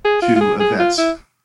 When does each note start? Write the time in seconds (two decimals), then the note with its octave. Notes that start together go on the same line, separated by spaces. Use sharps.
0.05 G#4
0.22 F4
0.36 F4
0.41 G#4
0.60 G#4
0.79 F4
0.98 E4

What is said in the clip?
to a vet's